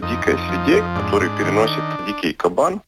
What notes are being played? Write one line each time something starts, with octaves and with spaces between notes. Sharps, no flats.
F2 D#4
F2
F3
F2
G#2 D4
G#2
D#3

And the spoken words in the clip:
дикой среде, который переносит дикий кабан.